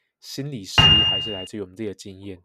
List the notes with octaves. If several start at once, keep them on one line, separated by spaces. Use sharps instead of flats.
F7